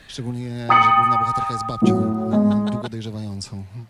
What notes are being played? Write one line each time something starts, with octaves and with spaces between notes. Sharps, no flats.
G5 A#5 D#6 A6 C#7 F#7
A2 F#3
G#3